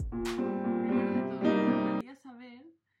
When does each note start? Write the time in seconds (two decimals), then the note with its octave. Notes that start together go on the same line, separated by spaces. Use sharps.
0.12 A#2
0.38 G3 C4
0.64 A#2
0.89 G3 C4
1.15 C3
1.41 G3 A#3 D#4
1.66 C3